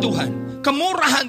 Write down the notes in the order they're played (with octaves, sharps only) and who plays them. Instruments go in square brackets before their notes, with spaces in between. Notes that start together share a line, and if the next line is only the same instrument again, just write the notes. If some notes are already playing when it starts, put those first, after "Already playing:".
Already playing: [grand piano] A#2 G3 C#4 [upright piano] C4